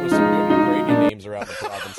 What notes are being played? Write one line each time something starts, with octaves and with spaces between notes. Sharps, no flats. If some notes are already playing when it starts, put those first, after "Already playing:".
Already playing: F3 F4
G#3 D#4
F#3 D#4
A#2 D4